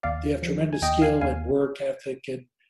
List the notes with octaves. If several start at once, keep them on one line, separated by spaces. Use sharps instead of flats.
D#2 D5 F5
F3
G#5
D#2 D#5 G5
F5 G#5
D#2 F5 G#5